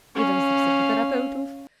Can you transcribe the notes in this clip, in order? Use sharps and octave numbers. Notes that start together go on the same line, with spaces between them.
C#4 F5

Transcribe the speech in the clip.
Idąc do psychoterapeutów,